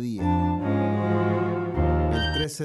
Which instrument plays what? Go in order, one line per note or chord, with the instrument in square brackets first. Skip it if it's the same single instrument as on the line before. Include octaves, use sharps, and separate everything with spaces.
[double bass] F2 [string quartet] D4 A5
[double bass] G#2 G#3 [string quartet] F3 C#4
[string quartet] E3 F3 F#4
[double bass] D#2 [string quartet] A#2 F3
[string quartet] A#5 G6